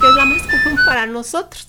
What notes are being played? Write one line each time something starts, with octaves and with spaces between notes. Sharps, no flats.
E6
D#7
A6
F#6